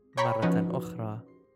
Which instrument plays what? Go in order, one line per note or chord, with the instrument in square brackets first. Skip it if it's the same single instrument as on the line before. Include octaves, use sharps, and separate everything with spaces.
[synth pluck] C#5 G5 A#5 B5 C#6 B6
F3 C#4 D#4 F#4 B4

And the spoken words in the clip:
مرة أخرى.